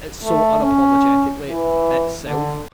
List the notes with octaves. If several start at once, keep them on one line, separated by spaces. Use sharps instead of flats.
A3
C#4
E3
D3